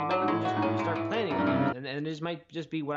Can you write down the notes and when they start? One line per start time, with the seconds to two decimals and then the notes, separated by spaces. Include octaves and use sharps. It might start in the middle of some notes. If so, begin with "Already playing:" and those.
Already playing: G#2 D3
0.11 F#3
0.21 G#2
0.28 A2 G#3
0.45 F#4
0.56 G#2
0.62 A2 C#4
0.79 G#3
0.96 E3
1.13 G3
1.30 F#2 E3
1.39 G2
1.47 C3 E3
1.56 C#3